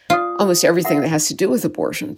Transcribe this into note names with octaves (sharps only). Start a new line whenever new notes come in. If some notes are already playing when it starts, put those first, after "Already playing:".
F4 D5 D#6
A#4 E5 F#5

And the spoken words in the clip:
almost everything that has to do with abortion.